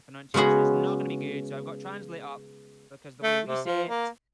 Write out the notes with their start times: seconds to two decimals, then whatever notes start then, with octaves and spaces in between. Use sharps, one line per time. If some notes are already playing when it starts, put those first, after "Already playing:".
0.34 C#3 G#3 B3 F#4 G#4
3.23 A3
3.48 C3
3.66 F3
3.89 A#3